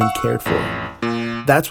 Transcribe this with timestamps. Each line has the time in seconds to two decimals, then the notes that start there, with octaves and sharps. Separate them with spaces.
0.01 F5 F#5 C#6 E6
0.46 A1 F2
1.02 A#2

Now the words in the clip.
and cared for, that's